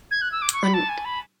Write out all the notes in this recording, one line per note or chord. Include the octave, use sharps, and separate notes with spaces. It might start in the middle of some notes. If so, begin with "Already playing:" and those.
G#6
F#6
E6
D6
C#6
B5
A5
G#5
B5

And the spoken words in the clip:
Und